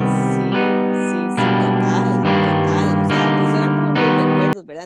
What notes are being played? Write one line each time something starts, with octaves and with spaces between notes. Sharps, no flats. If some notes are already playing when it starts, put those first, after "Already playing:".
Already playing: C2 C3 D#3 G3 B3
G3 B3 D#4
B1 B2 G3 A#3 D4
G2 D#3 G3 A#3 D4
D3 G3 A#3 D#4
D#3 G3 B3 D#4